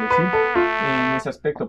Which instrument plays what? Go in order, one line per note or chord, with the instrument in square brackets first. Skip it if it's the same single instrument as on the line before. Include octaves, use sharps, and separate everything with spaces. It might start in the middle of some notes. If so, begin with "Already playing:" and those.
Already playing: [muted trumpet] B3
[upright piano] B4
A4
[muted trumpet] A3 [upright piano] F4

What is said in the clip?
decir, en ese aspecto.